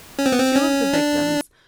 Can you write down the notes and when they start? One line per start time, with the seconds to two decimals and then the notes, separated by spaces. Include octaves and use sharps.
0.19 C#4
0.26 C4
0.32 B3
0.40 C4
0.56 C#4
0.93 D4